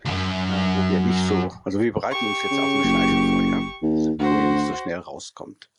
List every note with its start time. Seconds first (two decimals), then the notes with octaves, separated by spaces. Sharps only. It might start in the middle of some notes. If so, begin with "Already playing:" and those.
0.06 C#2 F#2
2.11 G4 C#6
2.51 C#3
2.84 F#1
3.82 D#2
4.19 D2 F#4 C5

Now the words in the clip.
äh, wo wir nicht so, also wir bereiten uns jetzt auf eine Schleife vor, ja, wo ihr nicht so schnell rauskommt.